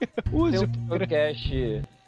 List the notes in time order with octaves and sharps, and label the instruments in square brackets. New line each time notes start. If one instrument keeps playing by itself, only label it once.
[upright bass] A#2
C#3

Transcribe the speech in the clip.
Use o videocast.